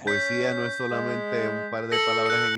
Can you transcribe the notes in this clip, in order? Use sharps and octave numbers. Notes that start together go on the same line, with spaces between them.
C#4 G6 B6
G#3
A4 A#6 C#7 F#7
F#6 C#7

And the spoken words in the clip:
poesía no es solamente un par de palabras en